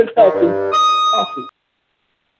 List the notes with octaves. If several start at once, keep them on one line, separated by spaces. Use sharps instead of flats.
D#3
G2
D#6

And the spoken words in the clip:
as healthy coffee.